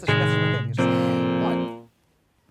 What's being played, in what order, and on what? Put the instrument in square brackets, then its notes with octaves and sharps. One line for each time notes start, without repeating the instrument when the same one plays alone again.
[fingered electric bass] A2 C3 [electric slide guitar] D#3 G#4 [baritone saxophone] G#3
[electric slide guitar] F2 C4 [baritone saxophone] A#2